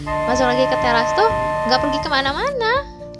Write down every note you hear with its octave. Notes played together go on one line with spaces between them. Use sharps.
D#5 A5 C6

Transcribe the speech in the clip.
Masuk lagi ke teras tuh nggak pergi ke mana-mana.